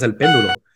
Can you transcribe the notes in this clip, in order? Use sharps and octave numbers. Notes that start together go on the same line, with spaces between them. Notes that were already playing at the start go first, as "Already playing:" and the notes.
F#5